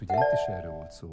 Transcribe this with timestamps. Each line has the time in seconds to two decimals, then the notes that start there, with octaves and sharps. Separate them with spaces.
0.10 F#5
0.14 E5
0.18 A5
0.22 D5